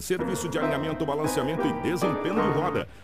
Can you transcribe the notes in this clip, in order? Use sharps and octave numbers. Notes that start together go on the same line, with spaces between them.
F2 A#3
C4 D#4 C5 E5
C4 D#4 B4 G#5
A#3 G4 G5 B5
D4 D#4 G#4 A4 D5
D2 A4 A#4 D#5 C6 C#6